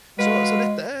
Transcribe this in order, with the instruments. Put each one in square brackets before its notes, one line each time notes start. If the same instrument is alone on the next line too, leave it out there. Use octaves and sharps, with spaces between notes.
[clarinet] G#3 [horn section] F#4 B4 F5